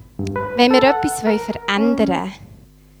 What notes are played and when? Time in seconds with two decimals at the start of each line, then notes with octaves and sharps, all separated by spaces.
0.19 G2
0.36 B4
0.71 A4
0.88 F#5
1.27 A#4
1.77 C#4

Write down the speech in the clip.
wenn wir etwas verändern wollen,